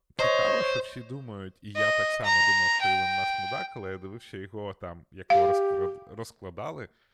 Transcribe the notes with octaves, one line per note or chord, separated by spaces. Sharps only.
C5 C#5 D#5
D#5
A#5
G5
G4 F5